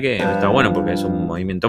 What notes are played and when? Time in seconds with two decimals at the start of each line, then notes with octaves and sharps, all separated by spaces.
0.19 G2 F3